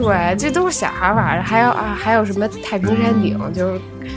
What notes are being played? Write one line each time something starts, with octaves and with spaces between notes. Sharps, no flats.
G#1 G#2
A2 C3 F3 A3
G#2